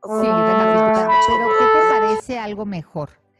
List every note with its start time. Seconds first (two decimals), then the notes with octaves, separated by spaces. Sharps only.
0.10 A3
1.08 B5
1.47 A4